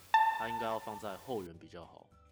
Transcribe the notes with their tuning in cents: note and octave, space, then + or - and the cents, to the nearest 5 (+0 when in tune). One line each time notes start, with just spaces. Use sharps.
A5 +25